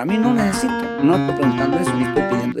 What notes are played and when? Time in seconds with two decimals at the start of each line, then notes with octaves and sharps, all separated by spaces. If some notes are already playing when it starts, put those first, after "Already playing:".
0.09 A#3
0.23 C#3
0.38 C#2
0.53 A#3
0.68 A#3
0.82 A#3
0.98 C#3
1.13 C#3
1.28 F4
1.42 B2
1.58 F4
1.72 C4
1.86 B2
2.01 F4
2.16 G3
2.32 B2